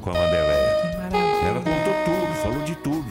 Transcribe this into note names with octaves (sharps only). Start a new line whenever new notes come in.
D#5
G#4
D#4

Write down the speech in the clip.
com a Vanderleia. Que maravilha. Ela contou tudo, falou de tudo